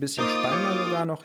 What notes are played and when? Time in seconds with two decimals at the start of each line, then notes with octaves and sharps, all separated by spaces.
0.18 A#3 D#4 F4 C5 D#5 D6 D#6 A6
0.51 G4 C#5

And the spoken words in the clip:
bisschen spannender sogar noch,